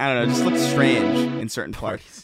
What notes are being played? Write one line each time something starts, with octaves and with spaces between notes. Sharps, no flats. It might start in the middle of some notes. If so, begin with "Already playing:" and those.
C#3 B3 E4